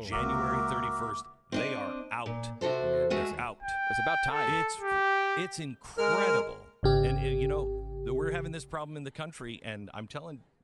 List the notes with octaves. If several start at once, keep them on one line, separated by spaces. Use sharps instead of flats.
C#2 A#3 F#4 A#4 E5 D6
C4 D4 D#5
A#2
C3 F#4 A4 C5
G#3 A3 F#4 G#4
G5
A4
G4
G#3 A#4 F6
G#1 C#3 G4